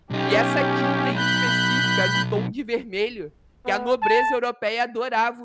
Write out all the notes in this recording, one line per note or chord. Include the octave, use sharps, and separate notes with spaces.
B1 C#4 D#4 G4
B5 F#6 G6
B3
A5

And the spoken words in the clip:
E essa tinta em específico era um tom de vermelho que a nobreza europeia adorava